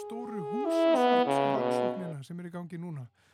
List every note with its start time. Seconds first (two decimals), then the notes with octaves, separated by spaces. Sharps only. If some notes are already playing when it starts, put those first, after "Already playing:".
Already playing: G#4
0.66 E4
0.96 B3
1.26 C#3
1.57 B2